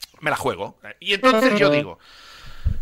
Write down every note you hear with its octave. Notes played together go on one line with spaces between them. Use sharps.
C4
A3
C4
G#3
D3